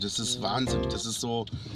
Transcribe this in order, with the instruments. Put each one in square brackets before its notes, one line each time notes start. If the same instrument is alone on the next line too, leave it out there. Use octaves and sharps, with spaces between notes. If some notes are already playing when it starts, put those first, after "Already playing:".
[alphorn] B2
[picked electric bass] F1 C#2 [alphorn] C3 [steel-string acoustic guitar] F3 A#3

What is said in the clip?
Das ist Wahnsinn. Das ist so,